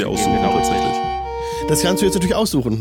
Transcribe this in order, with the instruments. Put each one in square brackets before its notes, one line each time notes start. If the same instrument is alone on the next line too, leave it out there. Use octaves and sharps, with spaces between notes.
[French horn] A#3 [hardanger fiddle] F#4 G5
[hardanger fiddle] A#4
[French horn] D4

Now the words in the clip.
dir aussuchen vorgegeben, genau, tatsächlich. Das kannst du jetzt natürlich aussuchen.